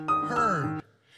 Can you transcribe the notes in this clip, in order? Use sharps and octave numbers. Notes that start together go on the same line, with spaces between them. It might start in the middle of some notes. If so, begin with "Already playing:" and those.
Already playing: D#3
D#6
D#3
E6
D#3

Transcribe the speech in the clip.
heard,